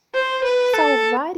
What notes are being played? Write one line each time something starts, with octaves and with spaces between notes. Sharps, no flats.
C5
B4
A4